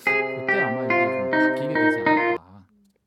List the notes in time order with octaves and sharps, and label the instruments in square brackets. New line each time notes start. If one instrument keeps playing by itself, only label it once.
[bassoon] C3 [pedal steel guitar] G#4
[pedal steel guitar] G4
F4
D#4
[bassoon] A#2 [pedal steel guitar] D#4
[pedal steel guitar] D#4
[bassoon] A#2 [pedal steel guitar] F4